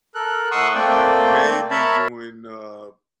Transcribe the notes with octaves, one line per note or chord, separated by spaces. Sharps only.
A4 A#4 F#6
F#5 C6 C#6 D#6 E6 F#6
A3 A#3 C4 D5 G5
A#4 C#5 E5 A5 B5